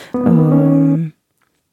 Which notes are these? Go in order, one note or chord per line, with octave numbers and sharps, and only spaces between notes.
B3
A#3
B3
C#4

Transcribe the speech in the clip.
um,